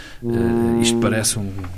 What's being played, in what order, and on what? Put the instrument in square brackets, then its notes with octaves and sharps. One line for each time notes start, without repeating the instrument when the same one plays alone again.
[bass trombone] A#2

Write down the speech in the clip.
Uh, isto parece um